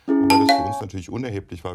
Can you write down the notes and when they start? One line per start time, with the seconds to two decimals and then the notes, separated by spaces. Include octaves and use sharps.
0.08 C#4 E4 G#4
0.30 A5
0.49 C#5 F5 G#5